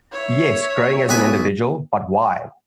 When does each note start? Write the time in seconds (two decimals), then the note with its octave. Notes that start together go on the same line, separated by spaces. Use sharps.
0.13 C#5 E5
1.09 B1 B4 G#5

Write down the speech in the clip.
yes, growing as an individual, but why?